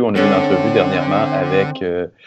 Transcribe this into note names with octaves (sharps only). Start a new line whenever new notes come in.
D3 C4 C#4 A4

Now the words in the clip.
On a eu une entrevue dernièrement avec euh,